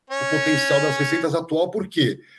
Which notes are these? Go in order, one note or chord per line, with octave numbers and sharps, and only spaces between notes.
C#4 C#5